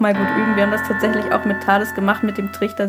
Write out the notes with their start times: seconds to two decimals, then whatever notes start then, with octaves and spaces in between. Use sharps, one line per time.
0.14 F1 A5
1.02 F#4 D#5
2.02 E5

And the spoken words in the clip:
mal gut üben. Wir haben das tatsächlich auch mit Thales gemacht, mit dem Trichter.